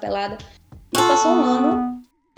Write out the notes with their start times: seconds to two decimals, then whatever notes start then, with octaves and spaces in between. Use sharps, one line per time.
0.95 F4 F#4 A4
1.23 B3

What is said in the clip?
pelada. Mas passou um ano,